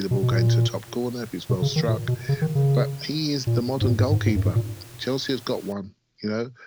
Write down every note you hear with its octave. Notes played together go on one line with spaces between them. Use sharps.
B2
B2
A#2
B2
C#3
D#3
A#2
B2
C#3
D#3
C#3
A#2
G#2
A#2
G#2
G#2
G#2
F#2
G#2
A#2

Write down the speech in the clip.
the ball going to the top corner if it's well struck. But he is the modern goalkeeper. Chelsea has got one, you know,